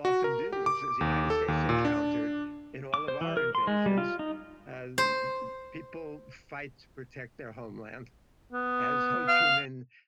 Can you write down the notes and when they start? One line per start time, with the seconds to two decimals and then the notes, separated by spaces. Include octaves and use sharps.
0.05 F#4
0.24 A#4
0.53 G4
0.66 D6
1.01 D#2
1.30 A4
1.48 D#2
1.69 A#2
1.85 D4
2.94 D6
3.08 C5
3.21 E3
3.37 A#4
3.55 C6
3.67 G#3
3.86 G3
3.98 F4
4.19 D#4
4.98 C5
8.53 B3
9.28 F5